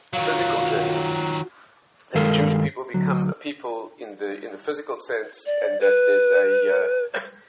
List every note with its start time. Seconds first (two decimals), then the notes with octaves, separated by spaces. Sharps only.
0.13 D#3 F#3 F4 F#4 F5
2.15 G2 D#3 G#3 A4 A#4 F5
2.94 D2 F#3
5.46 D5
5.81 B4